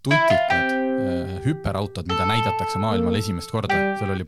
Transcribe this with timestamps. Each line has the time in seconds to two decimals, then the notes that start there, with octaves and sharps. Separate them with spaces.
0.11 E4
0.30 F4
0.50 C4 G4
2.09 A4
2.90 A#3
3.69 G3 G4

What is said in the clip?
tutikad, äh, hüperautod, mida näidatakse maailmal esimest korda, seal oli